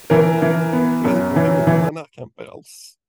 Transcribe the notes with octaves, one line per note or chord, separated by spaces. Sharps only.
E3 A#4
E3
B3
F#2
E3
E3